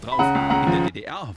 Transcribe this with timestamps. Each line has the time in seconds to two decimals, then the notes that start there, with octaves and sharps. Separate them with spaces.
0.12 B5
0.19 C#3 F#5 A#5
0.35 C#2
0.50 C#2 F#5 A#5
0.67 F3